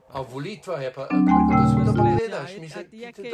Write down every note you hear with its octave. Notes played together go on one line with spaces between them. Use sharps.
F#3 C4 D4
D#2 A3 G5 G#5 C6
A#2 C#3 A3 G5 E6
A2
F4 G#5